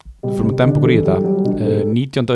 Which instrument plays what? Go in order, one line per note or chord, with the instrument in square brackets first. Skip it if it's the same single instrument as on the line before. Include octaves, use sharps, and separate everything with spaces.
[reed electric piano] B2 [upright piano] G3
[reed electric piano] C3 [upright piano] G3
[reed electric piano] D3 [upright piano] D4
[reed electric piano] E3 [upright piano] A4
[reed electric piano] F#3 [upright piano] G3
[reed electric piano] F#3 [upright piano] G3
[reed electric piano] B2 [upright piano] D4
[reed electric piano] A2 [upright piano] A4